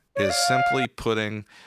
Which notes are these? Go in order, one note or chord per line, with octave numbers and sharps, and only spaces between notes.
C#5
D5
F5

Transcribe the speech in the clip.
is simply putting